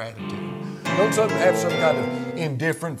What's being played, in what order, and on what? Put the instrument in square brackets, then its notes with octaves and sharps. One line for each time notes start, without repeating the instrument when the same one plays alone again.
[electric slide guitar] D3 F3 G3
[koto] A#2 E3 C5 [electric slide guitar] D3 A3 F#4 [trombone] C#4
[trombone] A2 [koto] E4 [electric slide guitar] A#4
[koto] C3 F5 [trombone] B3